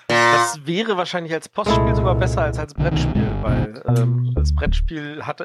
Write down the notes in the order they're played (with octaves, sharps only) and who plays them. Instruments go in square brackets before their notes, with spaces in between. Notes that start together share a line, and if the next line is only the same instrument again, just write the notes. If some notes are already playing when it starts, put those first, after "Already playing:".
[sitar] A#2
[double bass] C2 A#2 [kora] G#3 A3 E4
[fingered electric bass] B1 D3
C2 B2 D#3
D2 A2 C3 G#3
G1
D1 G#1 B2 D#3
[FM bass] B2
D2
D1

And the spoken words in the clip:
das wäre wahrscheinlich als Postspiel sogar besser als als Brettspiel, weil ähm, als Brettspiel hatte